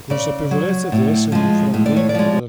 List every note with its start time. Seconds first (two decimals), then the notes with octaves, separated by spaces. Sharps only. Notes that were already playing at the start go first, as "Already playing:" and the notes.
0.10 C#3 D5
0.51 F#3
0.92 A2
1.32 F3 G#3
1.74 A2
1.86 D5
1.97 C#5
2.09 D5
2.15 F3 G#3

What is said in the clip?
consapevolezza di essere un frammento della